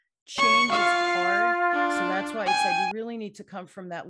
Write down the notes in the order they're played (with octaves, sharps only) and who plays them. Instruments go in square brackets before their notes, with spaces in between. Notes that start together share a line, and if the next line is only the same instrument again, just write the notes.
[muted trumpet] C#5 [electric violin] C#6
[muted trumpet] F4 [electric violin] F5
[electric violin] D4
[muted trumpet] G5 [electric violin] G#5